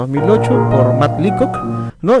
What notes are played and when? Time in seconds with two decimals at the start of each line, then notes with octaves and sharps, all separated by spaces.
0.17 A#1 A#4
0.35 A#1
0.44 A#4
0.52 A#2 G#4
0.60 A#4
0.71 A#1 D#5
0.90 A#1
0.99 F5
1.08 A#1
1.26 F#3 F#5
1.44 F#3
1.54 D#6
1.63 A#2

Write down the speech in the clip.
2008 por Matt Leacock ¿no?